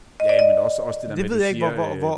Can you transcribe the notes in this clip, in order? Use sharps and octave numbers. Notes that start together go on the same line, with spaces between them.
D#5
D5
D#5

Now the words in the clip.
Ja, men også, også det der det med, ved jeg ikke, siger, hvor, hvor, hvor,